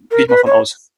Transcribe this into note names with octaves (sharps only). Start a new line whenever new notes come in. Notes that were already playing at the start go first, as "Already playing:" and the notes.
A#4
B4
C#5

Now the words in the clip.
gehe ich mal von aus.